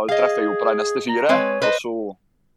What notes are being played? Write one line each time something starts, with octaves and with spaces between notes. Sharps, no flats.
G#4 D#5 F5
A#5
G#3 C4 B4 C#5
B4 C5 D#5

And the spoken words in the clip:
treffer jeg jo på de neste fire. Og så